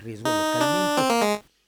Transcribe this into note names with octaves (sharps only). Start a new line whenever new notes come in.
D#4
D4
C4
A#3
G#3